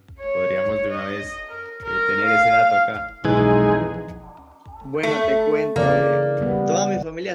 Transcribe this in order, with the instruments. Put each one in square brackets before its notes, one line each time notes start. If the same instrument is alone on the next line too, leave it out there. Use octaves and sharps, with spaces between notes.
[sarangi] C#5
D#5
A#4
A#4
F5
[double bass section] B1 F2 [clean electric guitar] E3 [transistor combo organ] G#3 G#4 [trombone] D#4
[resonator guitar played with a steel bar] A3
[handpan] C#3 E3 D5 [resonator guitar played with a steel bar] A#3
[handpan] G3 B3